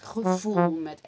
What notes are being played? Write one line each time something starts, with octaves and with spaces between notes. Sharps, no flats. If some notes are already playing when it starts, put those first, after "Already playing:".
F#3
F3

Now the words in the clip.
gevoel, met